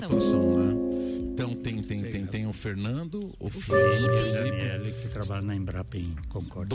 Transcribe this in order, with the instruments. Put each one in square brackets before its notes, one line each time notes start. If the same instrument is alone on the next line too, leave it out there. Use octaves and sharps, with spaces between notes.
[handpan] G#3 C4 F4 C#5
[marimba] A#2 G4 C#5 D6 A6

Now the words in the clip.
de atuação, né? Então tem, tem, tem, tem o Fernando, o, o Felipe, Felipe e a Daniele, que trabalha na Embrapa em Concórdia.